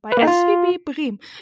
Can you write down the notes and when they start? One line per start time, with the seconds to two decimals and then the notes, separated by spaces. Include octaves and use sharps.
0.12 B4
0.17 A#3
0.22 D#4
0.27 F4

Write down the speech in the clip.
Bei SWB Bremen